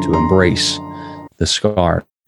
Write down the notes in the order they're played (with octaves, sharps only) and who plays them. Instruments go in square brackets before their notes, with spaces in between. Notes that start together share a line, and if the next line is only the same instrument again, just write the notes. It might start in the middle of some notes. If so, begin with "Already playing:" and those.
Already playing: [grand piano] F#2 D3 F3 [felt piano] A#5 C6
[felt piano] A#5 C6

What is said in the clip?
to embrace the scars